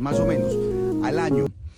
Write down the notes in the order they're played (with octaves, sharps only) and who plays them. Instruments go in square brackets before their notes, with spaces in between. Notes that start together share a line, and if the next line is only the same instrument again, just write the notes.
[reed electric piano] A#2 G#3 C4 F4 A#4 [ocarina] C#5
[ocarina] C5
G#4
F#4
D#4
F#4
[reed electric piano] C#3 C#4 [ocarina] G#4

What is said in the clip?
más o menos, al año.